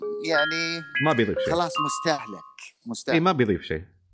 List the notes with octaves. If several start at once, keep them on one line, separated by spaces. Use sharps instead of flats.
G#4
F6 G#6 A#6 G7
G#6 B6 C7 D7 D#7 F#7
C5
C6 C#6 D#6 F7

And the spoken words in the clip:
يعني ما بيضيف شيء. خلاص مستهلك اي مستهلك ما بيضيف شيء.